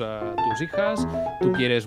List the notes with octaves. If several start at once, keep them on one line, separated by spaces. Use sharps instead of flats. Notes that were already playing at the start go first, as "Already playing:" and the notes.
F4
A5
G#6
D5
C6
E2
E5
G#5
F#3
G6